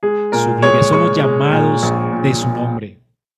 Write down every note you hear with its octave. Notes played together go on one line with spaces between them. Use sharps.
G#3 G#4
A#2 A#4
G#3 C#5
G#3 C#6
G#3
A#2
A#1
A#2
A#2